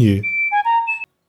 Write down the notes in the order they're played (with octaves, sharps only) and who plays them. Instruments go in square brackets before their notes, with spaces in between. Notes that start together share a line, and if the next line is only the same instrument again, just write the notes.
[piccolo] D7
G#5
A#5
E7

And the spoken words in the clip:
you?